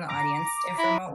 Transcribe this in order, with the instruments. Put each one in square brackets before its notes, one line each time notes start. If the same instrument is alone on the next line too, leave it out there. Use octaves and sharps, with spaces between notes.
[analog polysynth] A#5 D6
[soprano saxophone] E4